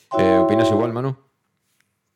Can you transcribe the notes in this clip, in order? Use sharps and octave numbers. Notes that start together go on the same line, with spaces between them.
E4 F#4 C#5 E5 G5 C6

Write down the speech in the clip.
Eh, ¿Opinas igual, Manu?